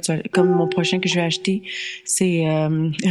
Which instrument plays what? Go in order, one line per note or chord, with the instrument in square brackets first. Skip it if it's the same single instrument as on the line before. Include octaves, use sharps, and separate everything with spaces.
[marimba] F#4 G5